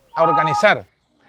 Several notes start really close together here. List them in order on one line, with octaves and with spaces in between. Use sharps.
A#5 G#5 D#6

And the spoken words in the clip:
a organizar.